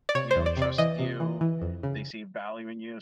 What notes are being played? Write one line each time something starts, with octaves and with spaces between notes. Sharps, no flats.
D5
C3 C#5
E2 C5
D5
C3 D5
E3 D#5
C3
E3
E3
F2
C#3